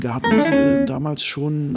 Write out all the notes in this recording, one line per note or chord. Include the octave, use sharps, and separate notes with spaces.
A#4
A3
D4
E4
C#4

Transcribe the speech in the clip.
Garten ist äh, damals schon,